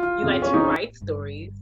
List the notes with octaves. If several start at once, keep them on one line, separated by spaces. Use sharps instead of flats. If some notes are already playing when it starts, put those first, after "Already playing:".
Already playing: F4
F2 C#3
C#4
C#3 D#4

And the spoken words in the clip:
you like to write stories.